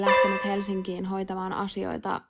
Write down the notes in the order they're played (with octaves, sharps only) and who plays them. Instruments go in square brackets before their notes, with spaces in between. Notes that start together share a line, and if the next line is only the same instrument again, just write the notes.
[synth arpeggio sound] C5 B5 D6 A6 C7 E7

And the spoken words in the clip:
lähtenyt Helsinkiin hoitamaan asioita